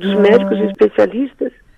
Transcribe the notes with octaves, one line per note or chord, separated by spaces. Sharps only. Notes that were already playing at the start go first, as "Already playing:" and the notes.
G3